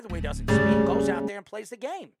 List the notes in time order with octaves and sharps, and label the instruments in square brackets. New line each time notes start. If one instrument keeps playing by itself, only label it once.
[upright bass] D1
[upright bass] G2 A3 [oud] C#3 G3
[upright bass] A#3